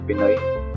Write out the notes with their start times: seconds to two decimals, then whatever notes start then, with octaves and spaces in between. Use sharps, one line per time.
0.14 C5